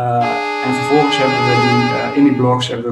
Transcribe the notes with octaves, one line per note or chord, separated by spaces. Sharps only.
D4 G#4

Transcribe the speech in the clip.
en vervolgens hebben we die, in die blogs hebben